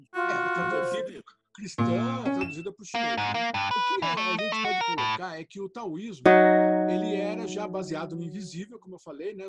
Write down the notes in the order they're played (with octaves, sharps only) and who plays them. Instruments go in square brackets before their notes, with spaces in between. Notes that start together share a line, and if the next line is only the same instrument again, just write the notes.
[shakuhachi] F4 [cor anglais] F#4
[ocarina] C5
[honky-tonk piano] A#2
C#4
E7
[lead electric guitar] A#3
G#2
A#3
G2
B4
E3
A3
D#5
A3
F#4
A#4
A2
[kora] F#3 D#4 F#4 D#5